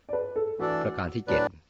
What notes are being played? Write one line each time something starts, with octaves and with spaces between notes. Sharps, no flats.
D5
B4
A4
E3 A3 D4 F#4 A4 D5
A2 F#3 D4 F#4 B4 D5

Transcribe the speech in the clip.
ประการที่เจ็ด